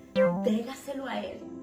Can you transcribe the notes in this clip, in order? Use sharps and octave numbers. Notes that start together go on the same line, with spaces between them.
G3 C5
F3
G3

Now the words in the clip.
Dégaselo a Él.